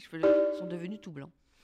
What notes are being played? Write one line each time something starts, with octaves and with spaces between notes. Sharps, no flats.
D#4 E4 G4 D5